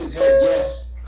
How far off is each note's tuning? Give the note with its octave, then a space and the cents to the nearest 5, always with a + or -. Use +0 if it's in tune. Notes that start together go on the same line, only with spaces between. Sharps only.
C#5 -35